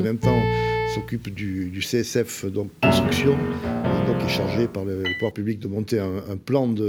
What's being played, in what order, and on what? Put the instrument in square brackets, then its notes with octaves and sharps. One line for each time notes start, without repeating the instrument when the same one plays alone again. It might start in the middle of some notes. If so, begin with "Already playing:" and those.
[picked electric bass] A#1 [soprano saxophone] A4
[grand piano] C2 F#2 A#2 E5 E7 F7
F#1 E2
A#1 D#2
F#1 C2 F3
B6 F#7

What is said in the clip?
en même temps s'occupe du, du, CSF, donc construction, et donc est chargé par le, les pouvoirs publics de monter un, un, plan de